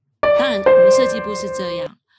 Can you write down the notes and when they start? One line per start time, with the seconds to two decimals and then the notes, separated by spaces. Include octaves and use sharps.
0.23 D5
0.66 C5